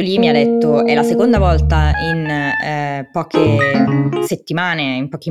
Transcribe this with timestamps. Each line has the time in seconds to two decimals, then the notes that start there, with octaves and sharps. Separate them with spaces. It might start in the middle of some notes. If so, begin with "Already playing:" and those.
0.17 A#3
1.36 D2
1.94 G#5
2.26 A5
3.34 D#4 F4 G#4 A4 C5
3.46 A2
3.59 D#6 A#6 B6
3.74 A3 C4 F5
3.87 C#3 D4
4.13 F4 G#4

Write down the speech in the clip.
lì, mi ha detto: È la seconda volta in eh, poche mm, settimane, in pochi